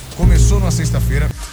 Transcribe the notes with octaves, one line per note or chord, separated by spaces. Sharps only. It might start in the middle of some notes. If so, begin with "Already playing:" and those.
A#1